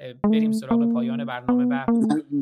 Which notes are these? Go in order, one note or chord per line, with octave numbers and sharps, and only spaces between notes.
G#3
A3
A#3
B3
A#3
A3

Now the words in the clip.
بریم سراغ پایان برنامه و من,